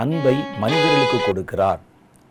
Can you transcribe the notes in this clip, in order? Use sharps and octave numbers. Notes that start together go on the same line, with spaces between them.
C#4
G#4 B4